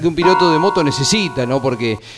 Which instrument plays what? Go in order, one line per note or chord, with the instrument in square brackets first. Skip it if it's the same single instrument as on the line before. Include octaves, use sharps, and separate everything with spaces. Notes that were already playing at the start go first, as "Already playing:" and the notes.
[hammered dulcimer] F#4 F5 A#5 B5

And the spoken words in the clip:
que un piloto de moto necesita, ¿no? Porque,